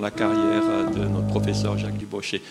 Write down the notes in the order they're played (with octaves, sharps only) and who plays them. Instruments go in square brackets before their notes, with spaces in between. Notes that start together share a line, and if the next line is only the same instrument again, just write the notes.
[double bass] E4
G#1